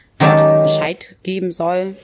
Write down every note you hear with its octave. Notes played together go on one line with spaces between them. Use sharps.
D#3 F#3 G#3 G4 C#5 A5